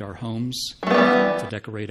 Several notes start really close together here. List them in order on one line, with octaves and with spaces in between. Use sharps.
F#3 A3 B3 G3 E3